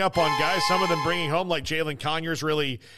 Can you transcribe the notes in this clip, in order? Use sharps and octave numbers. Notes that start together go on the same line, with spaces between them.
A4 G#5 C6